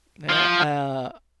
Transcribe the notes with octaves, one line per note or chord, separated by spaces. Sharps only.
F3